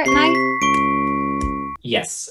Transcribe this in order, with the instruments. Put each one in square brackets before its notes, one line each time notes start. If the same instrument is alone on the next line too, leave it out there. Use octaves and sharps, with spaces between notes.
[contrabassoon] C3 [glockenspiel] C#6 C7
[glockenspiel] B6
[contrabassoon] C#2 [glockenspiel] C#6 D7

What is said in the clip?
at night? Yes